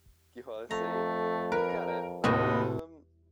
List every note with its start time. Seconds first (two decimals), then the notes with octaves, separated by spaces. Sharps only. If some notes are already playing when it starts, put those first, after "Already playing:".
0.71 F2 A3 A#5
1.52 A#4 B4
2.24 D#2 A2 C3 F#4 B4 D#5